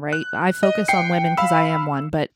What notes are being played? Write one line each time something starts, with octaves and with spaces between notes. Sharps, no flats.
F#6
D#5
G5 C7 C#7
F5 B5 E6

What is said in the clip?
right? I focus on women because I am one, but